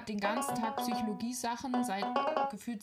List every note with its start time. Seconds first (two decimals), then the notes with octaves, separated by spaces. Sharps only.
0.25 D#4
0.37 C#4
0.49 B3
0.63 C#4
0.78 B3
0.91 B3
1.74 B3
2.02 B3
2.16 C#4
2.27 D#4
2.37 C#4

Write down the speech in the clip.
den ganzen Tag Psychologie-Sachen seit gefühlt